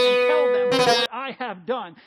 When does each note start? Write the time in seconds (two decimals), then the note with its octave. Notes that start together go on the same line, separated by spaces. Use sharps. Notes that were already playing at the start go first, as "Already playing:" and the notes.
Already playing: B3
0.72 C4
0.79 B3
0.87 A#3